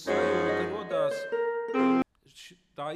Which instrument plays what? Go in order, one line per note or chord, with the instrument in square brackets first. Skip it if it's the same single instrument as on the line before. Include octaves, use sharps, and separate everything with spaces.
[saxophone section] F#2 F3 G#3 D#4 F#4 [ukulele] C#5
[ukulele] D#5
C#5
C5
A#4
A#4
[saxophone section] C3 F3 C4 [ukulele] G#4